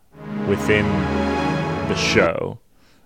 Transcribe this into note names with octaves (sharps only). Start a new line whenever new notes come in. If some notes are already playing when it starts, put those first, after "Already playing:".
D#2 C#3 G#3
B5
D#2 C#3 F#3 C#4 G#5
F#2 E3 A3
E5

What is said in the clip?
within the show,